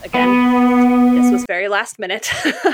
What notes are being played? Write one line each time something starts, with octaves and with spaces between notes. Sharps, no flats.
B3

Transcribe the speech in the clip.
again, this was very last minute.